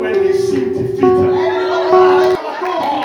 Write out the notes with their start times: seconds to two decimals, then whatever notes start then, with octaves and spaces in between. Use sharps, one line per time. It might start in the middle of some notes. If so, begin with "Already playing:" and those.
Already playing: F#4
0.13 G4
1.03 F#4
1.93 F#4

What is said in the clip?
when they seem defeated, God has the